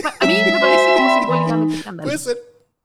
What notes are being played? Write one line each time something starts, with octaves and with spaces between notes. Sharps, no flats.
F#3 G#3 E5
F#4 C5 G#5
C4 D5 B5 C6
E3
D#4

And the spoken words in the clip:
a mí me parece como simbólicamente escandaloso.